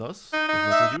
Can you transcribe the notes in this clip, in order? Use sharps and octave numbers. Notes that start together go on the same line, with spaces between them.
D#4
D#4
E5